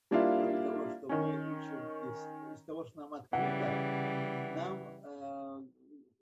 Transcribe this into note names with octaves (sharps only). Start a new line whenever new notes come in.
G3 A#3 D4 E4 F4 F5
D#3 C#4
C#3 E3 G3 F#5